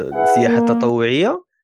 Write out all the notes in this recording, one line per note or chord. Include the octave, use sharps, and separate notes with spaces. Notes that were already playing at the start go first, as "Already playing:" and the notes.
E4 G#4 B4 F#5
A#3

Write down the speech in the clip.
السياحة التطوعية